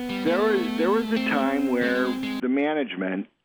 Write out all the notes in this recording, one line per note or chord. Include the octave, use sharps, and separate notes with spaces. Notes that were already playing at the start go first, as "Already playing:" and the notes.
Already playing: B3
G3
A3
C4
A3
G#3
G#3